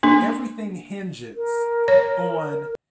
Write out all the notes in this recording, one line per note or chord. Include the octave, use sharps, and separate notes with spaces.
A#3 D4
A#4
C#5